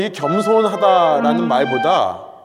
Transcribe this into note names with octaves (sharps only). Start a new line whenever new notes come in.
E5
C5
A#3
G5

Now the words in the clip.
이 겸손하다라는 말보다